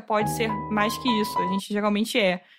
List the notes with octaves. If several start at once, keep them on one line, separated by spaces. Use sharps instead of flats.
D#2 D#3 B3 G#5
B5
C6
B5
B5